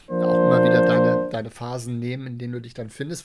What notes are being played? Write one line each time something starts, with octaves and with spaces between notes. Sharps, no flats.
F3 A#3 D4 C5